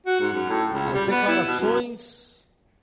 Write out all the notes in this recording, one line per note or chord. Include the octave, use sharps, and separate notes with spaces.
F#4
G#2
F#2
A2
C#2
G3
B3
E4
B2
F#2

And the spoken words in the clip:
As declarações